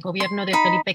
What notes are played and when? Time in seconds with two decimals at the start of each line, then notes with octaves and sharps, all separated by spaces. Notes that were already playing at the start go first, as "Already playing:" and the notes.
0.20 C6
0.53 D#4 B5